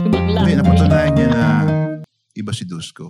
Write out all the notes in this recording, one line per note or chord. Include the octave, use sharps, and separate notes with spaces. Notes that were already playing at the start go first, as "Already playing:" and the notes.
Already playing: F3
F2 G4
G3
F2 F5
D#2 D#5
A#3
D#3
D#4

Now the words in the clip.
Ibang lahi. Hindi, napatunayan niya na iba si Dusko.